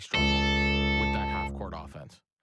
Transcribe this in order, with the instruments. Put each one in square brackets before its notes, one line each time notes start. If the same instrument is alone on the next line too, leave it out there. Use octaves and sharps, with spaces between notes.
[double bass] C#2 [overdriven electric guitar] A4